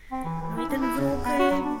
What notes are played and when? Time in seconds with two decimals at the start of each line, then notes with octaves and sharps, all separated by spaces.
0.12 C4
0.24 E3
0.41 E3
0.56 E4
0.69 D4
0.81 E4
0.98 C#3
1.11 E2
1.25 B3
1.39 F#4
1.51 F#3
1.64 D4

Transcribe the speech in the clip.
No i ten wróg y,